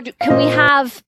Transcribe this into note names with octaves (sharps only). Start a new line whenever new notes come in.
F5
A#2 C5 D#5
C5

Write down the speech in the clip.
do, can we have